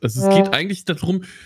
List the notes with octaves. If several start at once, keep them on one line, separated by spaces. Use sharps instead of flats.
G3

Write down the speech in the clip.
Also es geht eigentlich darum,